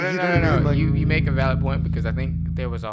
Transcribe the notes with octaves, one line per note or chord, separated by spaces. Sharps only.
E1 A1 C#3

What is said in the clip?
no, You no, know no, what I no. mean? Like, you you make a valid point because I think there was a